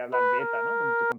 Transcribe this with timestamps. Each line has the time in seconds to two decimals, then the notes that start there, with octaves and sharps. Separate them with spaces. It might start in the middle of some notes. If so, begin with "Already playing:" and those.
0.13 B4
0.40 A#4